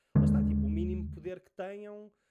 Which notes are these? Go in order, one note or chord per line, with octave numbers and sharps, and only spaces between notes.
D#2 D3 G#3